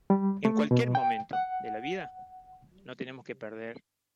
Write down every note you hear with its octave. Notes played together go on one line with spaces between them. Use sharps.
G3
A3
B2
G5
F#5